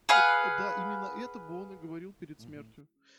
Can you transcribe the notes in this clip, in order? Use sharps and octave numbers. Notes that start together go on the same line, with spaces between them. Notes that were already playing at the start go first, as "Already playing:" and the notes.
G#4 B4 F5 F#5